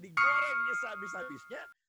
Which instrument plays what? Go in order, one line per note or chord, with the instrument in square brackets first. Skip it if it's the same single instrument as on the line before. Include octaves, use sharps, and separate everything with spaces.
[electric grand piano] C#6 D#6 F6 C7 C#7